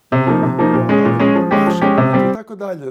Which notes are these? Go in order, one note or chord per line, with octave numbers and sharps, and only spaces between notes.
C3
F3 A#3 D#4
C3
F3 A#3 D#4
A#2
G#3 C#4 G#4
A#2
G#3 C#4 G#4
F3
G#3 C#4 G4
F3
G#3 C#4 G4
C3
G3 C4 G4